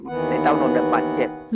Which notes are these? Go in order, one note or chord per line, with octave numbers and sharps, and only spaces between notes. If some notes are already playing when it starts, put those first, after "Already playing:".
D#2 D#3 E3 B3 F#5